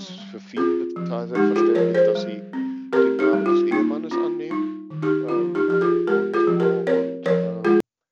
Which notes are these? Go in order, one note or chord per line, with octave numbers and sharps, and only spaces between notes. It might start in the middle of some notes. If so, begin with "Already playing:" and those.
Already playing: C#4
G3
C4 F4 G#4
F3
G#3 D#4 G4
F4 G#4
F3 A#4 C#5
G#4 C5
G3
C4
C4 G4 A#4
D#4 G4
G3
F4
A#3 D#4
C#4 F4
G3 D#4
D#3
D#4 G4
C#4 F4
D#4 G4
F3 G4
F4 G#4
G#3 G4 A#4
F4 G#4
F3
G4 A#4
C4 A#4 C#5
F3 A#4 C#5
G#3 F4 G#4